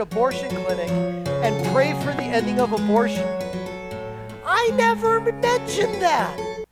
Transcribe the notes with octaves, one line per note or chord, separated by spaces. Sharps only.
F#3 C#5
B4
F#3 A4
B4
F3 C#5
C#3 B4
A4
F#4
F#3 G#4
B2 G#4
G#3 F#4
G#4
G#3 B4
C#5
F#3 C#5
B4
F#3
A4
A2
A2
G#3
C#3
F#3 A4
B4
F#3 A4
B4
F#3 B4
A4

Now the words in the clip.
abortion clinic and pray for the ending of abortion. I never mentioned that